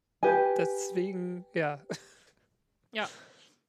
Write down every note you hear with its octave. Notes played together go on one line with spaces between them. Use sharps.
G4 B4 G#5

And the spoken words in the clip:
deswegen, ja. Ja.